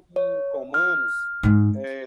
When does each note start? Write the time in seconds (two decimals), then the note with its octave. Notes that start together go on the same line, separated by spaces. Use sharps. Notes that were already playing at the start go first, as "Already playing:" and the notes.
0.16 C#5
0.74 F6
1.43 G#2 G#3